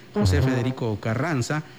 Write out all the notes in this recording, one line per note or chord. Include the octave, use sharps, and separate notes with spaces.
G#3
F#2
F2
C3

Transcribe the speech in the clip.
José Federico Carranza,